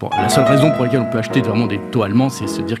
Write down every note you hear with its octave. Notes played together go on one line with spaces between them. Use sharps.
G#5
A#2 G#3 F#5
E5
D#5
E5
E5
G#2 F#3 A#3
F#2 E3 G#3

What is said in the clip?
la seule raison pour laquelle on peut acheter vraiment des taux allemands, c'est se dire